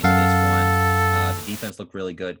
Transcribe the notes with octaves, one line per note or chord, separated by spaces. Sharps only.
F#2 A4 F5 F#5